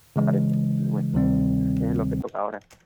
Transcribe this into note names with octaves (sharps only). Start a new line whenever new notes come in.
C#3 E3 G#3
D2 C3 D#3 G3 C4